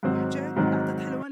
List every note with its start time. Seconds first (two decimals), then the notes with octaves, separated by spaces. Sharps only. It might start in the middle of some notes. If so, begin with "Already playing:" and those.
0.03 G#2 D#3 F#3 C4
0.56 G#2 D#3 F#3 C4